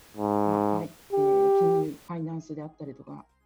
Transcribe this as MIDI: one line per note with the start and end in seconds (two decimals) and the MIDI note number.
0.17 0.79 44
1.13 1.83 67